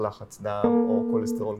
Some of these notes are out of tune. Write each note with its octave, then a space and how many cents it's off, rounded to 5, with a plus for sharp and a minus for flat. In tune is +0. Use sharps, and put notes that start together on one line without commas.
A#3 +30 A4 +0